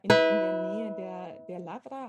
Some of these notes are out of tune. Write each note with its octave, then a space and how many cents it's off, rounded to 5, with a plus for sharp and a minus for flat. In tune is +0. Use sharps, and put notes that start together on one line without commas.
E4 -35 B4 +0